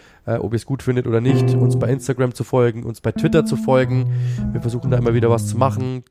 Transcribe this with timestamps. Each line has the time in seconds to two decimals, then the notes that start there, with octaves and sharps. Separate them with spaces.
1.27 B2 E3 B3 C4 F4 G4
3.16 A3
3.84 B2
4.38 D1 B1 G#3
4.54 E3
4.85 F#1 B2 D#3 G3
5.15 G#2